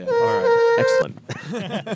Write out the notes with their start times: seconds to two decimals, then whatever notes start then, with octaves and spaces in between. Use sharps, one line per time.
0.06 C5
0.11 A#4
0.42 C5
0.47 A#4
0.78 C5